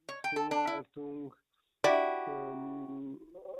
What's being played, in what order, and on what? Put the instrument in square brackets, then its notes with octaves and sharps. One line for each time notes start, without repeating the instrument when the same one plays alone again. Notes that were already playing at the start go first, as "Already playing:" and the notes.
[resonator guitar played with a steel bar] C#5
G5
A4
D4
E4
[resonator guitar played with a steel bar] E4 F#4 G4 [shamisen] D5